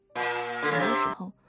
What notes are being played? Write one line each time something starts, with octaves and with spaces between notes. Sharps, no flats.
A#2
D3
C#3
C3